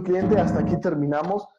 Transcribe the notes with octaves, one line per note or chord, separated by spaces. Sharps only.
A1 D2 G#2 F#3 A#3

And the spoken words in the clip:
cliente, hasta aquí terminamos.